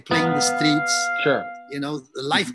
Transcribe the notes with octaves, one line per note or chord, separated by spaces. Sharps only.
B3 F5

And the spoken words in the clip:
play in the streets. Sure. You know, life mm-hmm.